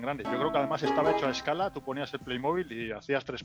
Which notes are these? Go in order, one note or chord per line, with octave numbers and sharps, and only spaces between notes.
A3 C#4 E4
C#4 G4 G#4 A#4
E4 G4 G#4 A#4 D#5 G#5
C4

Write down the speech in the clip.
grande. Yo creo que además estaba hecho a escala, tú ponías el Playmobil y hacías tres